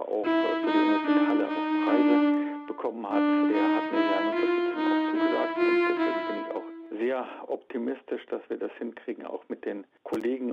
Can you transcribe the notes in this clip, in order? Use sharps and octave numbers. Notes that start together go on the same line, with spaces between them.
E4
D#4
D4
D#4
D4
D4
D#4
E4
F4
D#4
E4
F4
E4